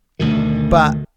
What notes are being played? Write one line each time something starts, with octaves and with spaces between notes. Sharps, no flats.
D2 B2 D#3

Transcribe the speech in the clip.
but